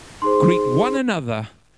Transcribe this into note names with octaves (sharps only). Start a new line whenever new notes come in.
D#4 G#4 C5 C6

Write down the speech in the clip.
greet one another